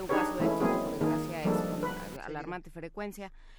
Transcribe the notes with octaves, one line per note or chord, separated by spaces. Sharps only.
D4 D#4 G4 G#4 B4 C#5
E3 G#3 A3 C#4 E4
F#3 G#3 A#3 C4 E4 G#4
D#3 A#3 D#4 G#4
F3 G3 G#3 A#3 D4 A4
B4